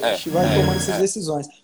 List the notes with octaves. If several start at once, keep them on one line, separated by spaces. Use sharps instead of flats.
F2 D3 F#3 A#3 G#6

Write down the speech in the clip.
A gente é, vai é, tomando essas é. decisões.